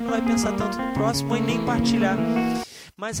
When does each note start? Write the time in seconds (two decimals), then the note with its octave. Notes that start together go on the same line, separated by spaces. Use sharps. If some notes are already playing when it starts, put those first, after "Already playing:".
Already playing: A#3
0.09 C4
0.27 G#4
0.43 G3
0.60 F4
0.79 C4
0.96 C#3
1.14 C#3
1.31 A3 A#3
1.49 E3
1.66 C#3 A#3
1.83 C#3
2.01 A3
2.18 E3
2.36 F#4